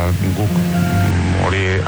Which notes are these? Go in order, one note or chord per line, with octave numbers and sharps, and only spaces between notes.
G#3
F3
F5